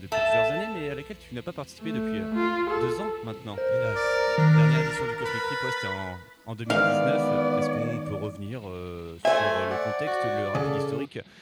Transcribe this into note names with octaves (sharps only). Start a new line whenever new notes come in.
A3 A5
A3
F4
A4
A#4 C5
D5
D#3 D4
A6
B4
D#3 E3 G#3 B3 D5 F5
A3 C5 E5 G#5
D5 F#5
F#4
C#3 A4